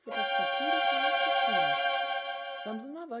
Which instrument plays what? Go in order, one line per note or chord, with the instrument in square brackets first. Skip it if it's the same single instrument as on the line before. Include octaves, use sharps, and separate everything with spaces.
[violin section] C#5 F5 G5 G6